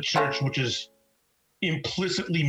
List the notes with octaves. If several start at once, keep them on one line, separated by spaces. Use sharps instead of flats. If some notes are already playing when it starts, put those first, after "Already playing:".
A3 C#4 F4